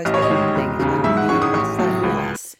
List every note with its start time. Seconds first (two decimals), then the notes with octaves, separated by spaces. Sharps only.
0.05 A1 D#5
0.14 C#5
0.22 D#5
0.30 G#2 D#3 G#3
0.55 E1
0.79 D#2 C#3
1.04 G#2 E5
1.17 F#5
1.29 D#3 G#3 C#4 C#6
1.42 D#6
1.54 A1 C#6
1.79 A2 F#3
2.03 C#2